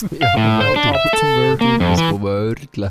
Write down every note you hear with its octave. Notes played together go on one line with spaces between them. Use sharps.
F5
A2
C5
D4
E5
A4
A#3
F2
E3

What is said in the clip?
Ja, aber Ab, ab zum Wordle. musst go wörteln.